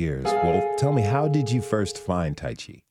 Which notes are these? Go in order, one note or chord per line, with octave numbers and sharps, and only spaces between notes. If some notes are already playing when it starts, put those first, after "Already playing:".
G#4 A4 F5 G#5